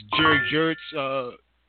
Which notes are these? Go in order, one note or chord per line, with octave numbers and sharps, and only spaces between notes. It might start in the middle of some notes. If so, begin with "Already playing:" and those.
C6
F6
C#6
A6